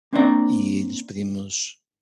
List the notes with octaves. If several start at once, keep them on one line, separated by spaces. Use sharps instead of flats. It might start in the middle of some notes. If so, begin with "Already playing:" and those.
A#3 C4 D4 E4 D5 A#5